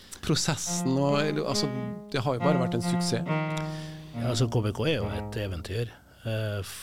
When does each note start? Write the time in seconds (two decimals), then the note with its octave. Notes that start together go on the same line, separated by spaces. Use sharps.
0.66 F3
1.09 G#3
1.52 G#3
2.40 F3
2.83 F3
3.26 D#3
4.14 A#2
5.00 G#2